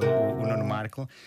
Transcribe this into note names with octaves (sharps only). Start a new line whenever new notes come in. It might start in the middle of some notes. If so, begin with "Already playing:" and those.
C3 F#4 A#4